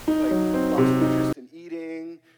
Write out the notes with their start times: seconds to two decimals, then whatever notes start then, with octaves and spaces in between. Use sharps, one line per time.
0.08 D#4
0.31 F#3
0.54 C4
0.78 C3
1.01 D#4